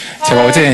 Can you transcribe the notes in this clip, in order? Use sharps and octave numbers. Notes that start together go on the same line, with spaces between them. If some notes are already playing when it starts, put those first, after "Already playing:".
D#4
D4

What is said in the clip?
제가 어제